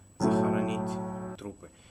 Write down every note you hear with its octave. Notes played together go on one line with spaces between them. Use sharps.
B1 A2 F#3 A3